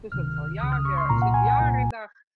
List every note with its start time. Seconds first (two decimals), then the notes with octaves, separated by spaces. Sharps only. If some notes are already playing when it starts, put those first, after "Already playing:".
0.12 C#2 C3 D#3 F6
0.36 F6
0.61 C#2 C#3 D#6
0.73 F6
0.85 C#6
0.97 C6
1.09 C2 A#2 A#5
1.22 F#5
1.34 G#5
1.47 G#5
1.60 C2 A#2